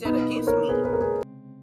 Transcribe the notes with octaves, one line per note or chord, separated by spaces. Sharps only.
B2 B3 D#4
A#3
A#4 C#5
B2 G#4 B4
G#4 B4
A#4
A#3 G#4 B4